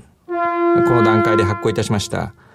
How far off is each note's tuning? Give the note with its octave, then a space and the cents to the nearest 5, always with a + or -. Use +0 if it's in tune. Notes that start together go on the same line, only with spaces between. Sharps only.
F4 -30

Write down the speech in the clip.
うん、この段階で発行いたしました